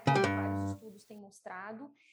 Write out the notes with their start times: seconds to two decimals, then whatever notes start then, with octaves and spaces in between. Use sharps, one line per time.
0.07 C#3
0.15 G3
0.24 G2